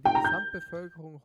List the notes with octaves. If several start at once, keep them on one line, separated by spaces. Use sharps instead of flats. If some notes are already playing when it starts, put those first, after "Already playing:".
G5
A#5
G6